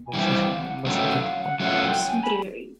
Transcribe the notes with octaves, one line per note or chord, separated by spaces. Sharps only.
G#5
E3 G3 C4 G5
F5
F#5
F#3 A3 C#4 G5
F#5
F5
F#5
F#3 A3 C#4 F4 F#5
G5
G#5
B5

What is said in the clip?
бы услышать мысли по этому поводу. Смотри,